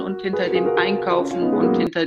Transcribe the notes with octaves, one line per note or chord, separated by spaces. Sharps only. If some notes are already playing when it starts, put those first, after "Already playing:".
Already playing: F#4 A#4
G#4 B4
F#4 A#4
F4 G#4
F#4 A#4
F4 G#4
C#4 F4
C#4 F4
B3 D#4
G#3 B3
F#3 A#3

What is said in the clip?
und hinter dem Einkaufen und hinter